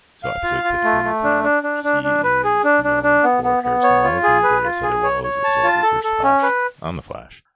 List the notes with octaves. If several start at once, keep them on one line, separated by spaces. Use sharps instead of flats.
F5
F4
F4
A3
A3
D4
D4
D4
D4
D4
B4
G#4
D4
D4
D4
B3
B3
B3
C#5
F4
G#4
B4
F4
G#4
C#5
C#5
A5
F4
A4
A4
C#4
B4